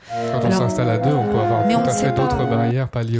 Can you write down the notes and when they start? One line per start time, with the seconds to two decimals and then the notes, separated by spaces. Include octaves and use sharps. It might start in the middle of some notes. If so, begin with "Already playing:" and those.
0.10 A#2 F5
0.22 E5
0.28 A#3
0.34 D#5
0.42 D5
0.46 F#3 D#5
0.58 E5
0.64 D#4
0.82 E3 F5
1.00 C4 F5
1.06 F#5
1.18 G#3 F#5
1.30 F#5
1.36 F4
1.42 F5
1.54 E3
1.72 C4
1.90 G#3
2.08 F4
2.26 C#3 F#5
2.44 A#3